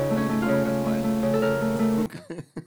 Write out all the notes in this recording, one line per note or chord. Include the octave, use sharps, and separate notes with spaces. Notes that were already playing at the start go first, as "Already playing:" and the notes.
Already playing: C#3 D#4 F4
A3
C#4
A3
F4
C#3
C#3
A3
A3
C#3
A4
C#3 A#4
A3
A3